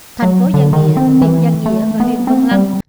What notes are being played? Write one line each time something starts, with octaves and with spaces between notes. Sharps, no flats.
F#3
D3
D#3
C4
E3
A3
B3
C4
G3